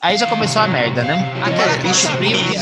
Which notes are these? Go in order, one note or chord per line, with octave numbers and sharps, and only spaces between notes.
F2 F5
D#3
C3
F#3
C3
C3
C3 F5
C3
F#3
C#5
C3 D#5
F#3
F#3
C3 C5
C3
F#3